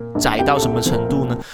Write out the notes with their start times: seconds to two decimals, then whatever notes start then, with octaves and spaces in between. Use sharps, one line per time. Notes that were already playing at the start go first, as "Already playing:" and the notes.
Already playing: A#2 A#3
0.15 A#1
0.39 C2 G4 G5
0.56 A4
0.62 C2
0.74 A4
0.86 F3
0.92 A#4
1.09 A#2